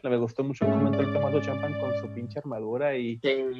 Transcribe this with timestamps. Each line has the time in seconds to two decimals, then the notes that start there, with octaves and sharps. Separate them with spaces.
0.62 G#2 G#3 A3 C#4 G#4 E5
0.93 D5